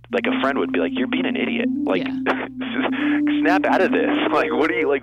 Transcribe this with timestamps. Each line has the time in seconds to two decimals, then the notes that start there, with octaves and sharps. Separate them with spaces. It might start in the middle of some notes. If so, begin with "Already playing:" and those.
0.10 A#3
0.23 A#3
0.27 C4
0.96 A#3
1.12 C4
1.29 A#3
1.63 C4
1.75 D4
1.88 C4
2.65 A#3
2.76 C4
2.87 C4
2.98 D4
3.67 C4
3.80 A#3
3.89 C4
4.00 D4
4.17 D#4
4.35 A#4
4.68 A#4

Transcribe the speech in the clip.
like a friend would be like, "You're being an idiot." Like, snap out of this. Like, what are you like?